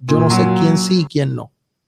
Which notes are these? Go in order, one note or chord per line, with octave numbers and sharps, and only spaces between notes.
A#2
F#3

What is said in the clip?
Yo no sé quién sí y quién no.